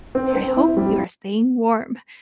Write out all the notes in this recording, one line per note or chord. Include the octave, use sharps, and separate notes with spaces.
C4
C4
E4
G3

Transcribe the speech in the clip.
I hope you are staying warm.